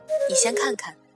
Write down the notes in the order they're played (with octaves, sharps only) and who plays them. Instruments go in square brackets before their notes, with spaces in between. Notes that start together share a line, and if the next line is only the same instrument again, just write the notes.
[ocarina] D#5
C#5
C5
A#4
G#4